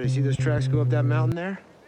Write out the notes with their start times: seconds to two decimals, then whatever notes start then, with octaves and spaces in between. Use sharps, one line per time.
0.04 C3
0.39 C3
0.48 B2
0.58 C3
0.74 B2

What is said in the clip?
You see those tracks go up that mountain there?